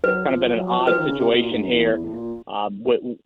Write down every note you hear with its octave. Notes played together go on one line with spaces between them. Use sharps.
F#3 B4
F3
F3
F#3
F#3
F3
F3 B4
D#3
C#3
C3
B2
A#2
G#2
F#2
E2
E2
A2
A#2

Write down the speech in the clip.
kind of been an odd situation here um, with